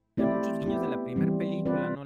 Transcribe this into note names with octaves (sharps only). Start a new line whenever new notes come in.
A3 C4 E4 G4 D5
B3 E4 G4
E3 G3 C4
C4 F4 B4 D5